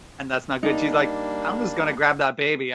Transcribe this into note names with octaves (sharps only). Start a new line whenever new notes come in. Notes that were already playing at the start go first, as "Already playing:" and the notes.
G3 A#3 D4 D#4